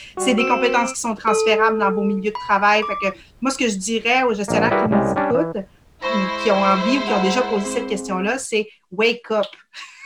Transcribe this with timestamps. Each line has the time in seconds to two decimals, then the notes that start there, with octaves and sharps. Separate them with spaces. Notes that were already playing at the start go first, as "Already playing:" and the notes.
0.17 G3 F#4
0.38 C4 E6 D7 E7
1.28 A4
2.35 B5
2.82 D6
4.48 A#1 A#3
4.71 G3 E4 F#4 G#4 A#4 B4
4.91 C2 C#3 G3 G#3
5.16 G3 C#4 D4
5.34 E3
6.02 G#3 E4 C5 B5 C#6 A#6
7.07 G#4 F#5 A#5
7.63 C4 G#4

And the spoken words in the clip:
C'est des compétences qui sont transférables dans vos milieux de travail. Fait que moi, ce que je dirais aux gestionnaires qui nous écoutent ou qui ont envie ou qui ont déjà posé cette question-là, c'est wake up.